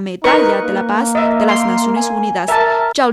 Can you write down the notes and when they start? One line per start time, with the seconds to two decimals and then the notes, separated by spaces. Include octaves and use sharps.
0.24 D#4 A#4 B4 C#6
0.64 A#3
1.15 D#5 E5
1.49 C6
1.96 G#5
2.48 A#4 E5 A5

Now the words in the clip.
Medalla de la Paz de las Naciones Unidas. Zhao